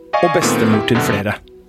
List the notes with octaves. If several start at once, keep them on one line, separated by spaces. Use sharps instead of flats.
D5 D#5 F5 G#5 C#6
A#2 D#3 A3 B3 C4
E4 G4
F#2 B2 D3 F#3